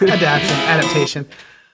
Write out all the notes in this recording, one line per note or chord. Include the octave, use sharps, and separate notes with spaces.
E4 D5
C#3
F3 E4